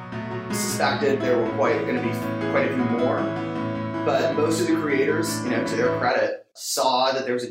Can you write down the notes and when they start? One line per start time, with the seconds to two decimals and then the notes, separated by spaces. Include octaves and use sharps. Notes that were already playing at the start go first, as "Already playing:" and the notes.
Already playing: B2 F#3
0.12 B2 A3
0.31 B2 F#3
0.50 B2 G#3
0.69 B2 G#3
0.88 B2
0.94 A3
1.08 B2
1.20 E4
1.26 B2
1.45 A2 C#4
1.65 E3
1.72 B3
1.84 E3
1.97 B3
2.03 A2
2.22 A2 C#4
2.41 E3 G#4
2.60 E3
2.79 A2 F#4
2.89 F#4
2.98 A2 E4
3.17 E3 C#4
3.36 E3 B3
3.55 A2 C#4
3.75 A2
3.94 E3
4.13 E3
4.32 A2
4.51 A2
4.70 E3
4.90 E3
5.08 A2
5.27 A2 D4
5.46 E3 C#4
5.65 E3 A3
5.84 A2 A3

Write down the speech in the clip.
suspected there were quite going to be quite a few more, but most of the creators, you know, to their credit, saw that there was a